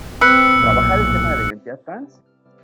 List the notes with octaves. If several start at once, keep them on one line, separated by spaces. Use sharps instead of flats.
C4 B4 E6 F#6 C#7
B1 A#2